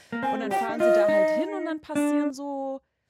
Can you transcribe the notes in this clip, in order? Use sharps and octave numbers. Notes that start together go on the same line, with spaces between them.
A#3
C4 G#5
G4 G5
D#4
F4 D#5
D#4
D4